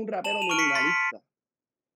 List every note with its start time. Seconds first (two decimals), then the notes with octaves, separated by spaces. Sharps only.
0.24 A5 E7 F#7
0.42 D#7 F7
0.50 C#6 F6 D7
0.59 B6 C#7
0.75 C6 A6 B6